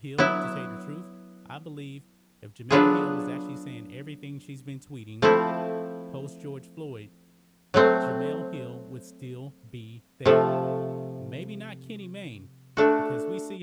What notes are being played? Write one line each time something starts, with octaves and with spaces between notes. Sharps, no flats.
F#3 B3 E4
F#3 B3 D4 F4 G#4
F3 A3 C4 E4
F#3 A3 C4
C3 F3 A3
A3 D4 F#4